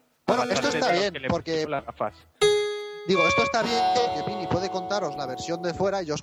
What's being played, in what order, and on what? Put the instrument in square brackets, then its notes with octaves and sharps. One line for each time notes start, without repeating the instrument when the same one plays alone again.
[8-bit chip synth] B3 A#4 B4
[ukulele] A4 C5
B4 D#5 F5
[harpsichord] G#4
[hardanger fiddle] C#5 D6
[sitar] A2 F#3